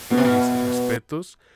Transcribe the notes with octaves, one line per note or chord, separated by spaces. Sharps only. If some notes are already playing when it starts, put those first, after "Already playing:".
B2 B3
C3
B2